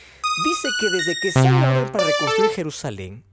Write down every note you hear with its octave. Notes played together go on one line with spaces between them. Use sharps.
D#6
F#6
A#6
C3
D5
A4